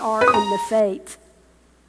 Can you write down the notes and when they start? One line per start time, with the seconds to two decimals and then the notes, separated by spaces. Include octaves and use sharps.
0.21 B4
0.28 D#6
0.34 A#5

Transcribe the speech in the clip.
are in the faith.